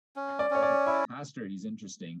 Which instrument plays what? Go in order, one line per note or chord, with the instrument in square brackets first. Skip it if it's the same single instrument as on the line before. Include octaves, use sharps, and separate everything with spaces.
[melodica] C#4
[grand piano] D5
[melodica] C#4 [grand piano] C#5
[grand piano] D5
[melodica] E4 [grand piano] E5